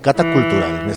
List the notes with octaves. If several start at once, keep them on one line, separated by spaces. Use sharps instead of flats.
E3